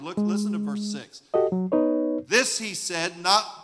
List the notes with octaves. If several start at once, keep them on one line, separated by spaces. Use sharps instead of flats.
G#3
F#4 G4 A4 D#5
F#3
B3 D#4 B4 C#5